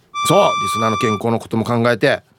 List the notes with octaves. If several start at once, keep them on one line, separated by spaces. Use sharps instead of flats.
D6